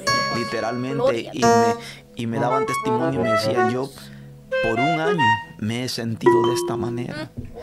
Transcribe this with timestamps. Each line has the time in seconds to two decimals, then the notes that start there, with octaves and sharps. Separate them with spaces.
0.07 C#5
1.43 A#3
2.33 C#3
2.49 A4
2.68 C#6
2.83 A3
2.98 E3
3.12 F#2
3.24 E5
3.40 A2
3.56 F#4
4.52 C5
4.76 F5
5.04 G#4
5.18 A#5
6.26 F4
6.44 C#6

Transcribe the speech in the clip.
dijo. Literalmente. Y me, y me daban testimonio y me decían, yo por un año me he sentido de esta manera.